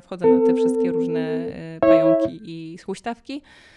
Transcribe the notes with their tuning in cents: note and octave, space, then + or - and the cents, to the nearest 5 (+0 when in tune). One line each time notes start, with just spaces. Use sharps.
C4 -40 A4 +35
E4 -20 C#5 -20 E5 +0